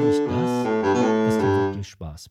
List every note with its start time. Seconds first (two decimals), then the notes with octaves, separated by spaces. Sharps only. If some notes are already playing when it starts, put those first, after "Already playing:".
Already playing: D3
0.26 B2
0.64 A2
0.83 G2
0.94 B2
1.02 A2
1.40 G2